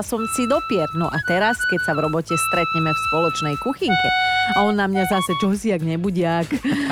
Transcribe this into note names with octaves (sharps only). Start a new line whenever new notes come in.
E6
G#6
F#6
F#6
F#6
F#6
E6
E6
F#5
F#5
C#6
C#6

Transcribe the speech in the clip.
som si do pier. No a teraz, keď sa v robote stretneme v spoločnej kuchynke a on na mňa zase, čo si jak nebudiak,